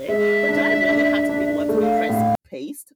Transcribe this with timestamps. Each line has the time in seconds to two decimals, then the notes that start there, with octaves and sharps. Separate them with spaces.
0.08 G#3 E5
0.49 D4
0.89 D4
1.29 D4
1.69 A3
1.82 F5
1.97 E5
2.09 A2 F5